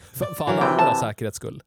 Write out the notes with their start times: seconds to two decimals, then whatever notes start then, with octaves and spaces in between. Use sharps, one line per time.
0.22 D5
0.47 E3 F#3 A#4
0.61 C3 E3 G5
0.79 A5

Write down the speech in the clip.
För, för alla andra säkerhets skull.